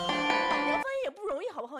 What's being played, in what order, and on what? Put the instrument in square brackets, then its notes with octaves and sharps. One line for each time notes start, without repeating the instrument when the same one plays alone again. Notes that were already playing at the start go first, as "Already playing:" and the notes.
Already playing: [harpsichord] F3
[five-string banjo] D4
B4
D4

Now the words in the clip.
老娘翻译也不容易好不好？